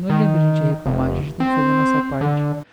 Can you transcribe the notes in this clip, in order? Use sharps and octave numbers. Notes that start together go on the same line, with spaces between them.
D#3
F1
C4
D3